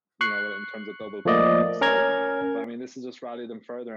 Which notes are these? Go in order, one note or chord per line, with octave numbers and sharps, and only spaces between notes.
C#6 F#6 C7
F3 A3 A#3 D5 D#5
C#4 A#4 A#5 G#6